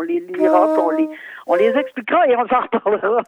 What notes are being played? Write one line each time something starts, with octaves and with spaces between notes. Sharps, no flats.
D#4
C5